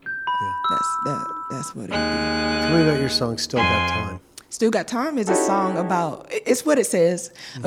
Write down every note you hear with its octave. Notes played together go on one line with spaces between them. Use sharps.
G6
B5
E6
D#2 G#3 F#6
F2 G#5 C6
C#4 D#4 E4 F#4 G4 A4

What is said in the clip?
Yeah. That's that that's what it would be. Tell me about your song, Still Got Time. Still Got Time is a song about, it's what it says, mm-hmm.